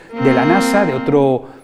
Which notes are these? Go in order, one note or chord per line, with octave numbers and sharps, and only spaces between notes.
A#3 C4